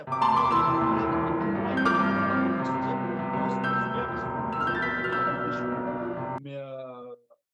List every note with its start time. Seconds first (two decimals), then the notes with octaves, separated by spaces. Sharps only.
0.07 C3 D6
0.21 D2 A5 C6
0.36 E1 B5 D6
0.51 E3 C6 E6
0.66 C3
0.81 D2
0.96 E1
1.11 E3
1.25 F3
1.41 G2
1.55 A1
1.70 C4
1.77 G6
1.85 F3 D6 F6
2.00 G2
2.15 A1
2.30 C4
2.44 F3
2.59 C3
2.74 C2
2.89 B3
3.04 F3
3.19 C3
3.33 C2
3.48 B3
3.63 C3 E6 G6
3.78 D2
3.94 E1
4.08 F3
4.23 C3
4.37 D2
4.53 E1 E6
4.60 F6
4.67 F3 G6
4.75 A6
4.82 B3 G6 B6
4.97 B2
5.04 F6
5.12 B1 E6 G6
5.27 D4
5.42 B3
5.56 B2
5.72 B1
5.87 D4
6.01 F3
6.17 C3